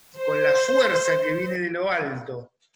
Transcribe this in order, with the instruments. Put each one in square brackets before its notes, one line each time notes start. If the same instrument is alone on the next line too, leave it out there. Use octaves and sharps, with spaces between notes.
[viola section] C5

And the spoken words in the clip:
con la fuerza que viene de lo alto,